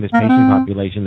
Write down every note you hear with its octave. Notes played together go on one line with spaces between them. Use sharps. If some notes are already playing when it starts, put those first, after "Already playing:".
A#3
A3
C4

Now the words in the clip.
this patient population